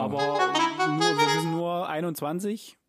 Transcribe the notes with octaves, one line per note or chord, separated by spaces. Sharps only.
G#4
G#4
F#4
D#4
E4
F#4
G#4
A#4
G#4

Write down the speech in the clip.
Aber äh, nur, wir wissen nur 21.